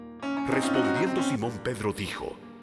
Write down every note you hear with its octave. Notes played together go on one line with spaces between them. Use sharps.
C#4
C#4
C4 D#4
C#4 F4
D#4 F#4
D#4 F#4
C4 D#4
C4
C#4